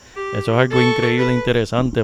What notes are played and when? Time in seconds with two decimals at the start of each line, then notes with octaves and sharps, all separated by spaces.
0.15 G4
0.70 A4 C#6
1.17 B4